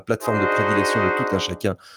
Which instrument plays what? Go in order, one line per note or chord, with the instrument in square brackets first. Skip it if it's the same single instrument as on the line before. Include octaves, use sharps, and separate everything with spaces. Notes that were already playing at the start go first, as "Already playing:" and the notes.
[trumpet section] D4 D#4 F#4 G#4 C5 D#5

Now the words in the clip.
plateforme de prédilection de tout un chacun